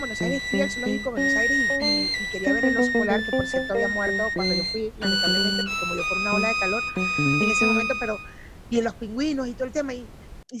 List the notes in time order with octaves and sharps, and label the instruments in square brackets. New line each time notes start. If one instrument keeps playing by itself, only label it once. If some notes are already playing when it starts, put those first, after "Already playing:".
Already playing: [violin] B6
[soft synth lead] F3
G3
G#3
[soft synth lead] C#4 [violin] A#6
[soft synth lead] C#4
[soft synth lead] D4 [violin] C7
[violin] B6
[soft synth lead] C#4 [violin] A#6
[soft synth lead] C4
B3
A#3
[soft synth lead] A3 [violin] A6
[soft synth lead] C4
C4
[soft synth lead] A#3 [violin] A#6
[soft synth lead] G3
F3
[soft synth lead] F#3 [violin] C7
[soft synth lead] G3 [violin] F#6
[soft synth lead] F#3
G3
[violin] E6
D#6
[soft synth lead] G3
[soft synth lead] F#3 [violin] D#6
[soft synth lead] D3
C#3
D3
G#3
A3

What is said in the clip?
Buenos Aires, fui al zoológico de Buenos Aires y, y- y quería ver el oso polar, que por cierto había muerto cuando yo fui, lamentablemente, porque murió por una ola de calor en ese momento, pero, y los pingüinos y todo el tema. Y, y